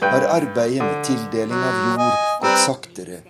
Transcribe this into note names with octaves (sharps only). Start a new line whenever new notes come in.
G2 B4 G5
D3
F#3
D#5 G#5
G3 C4 B4 A#5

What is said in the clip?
har arbeidet med tildeling av jord gått saktere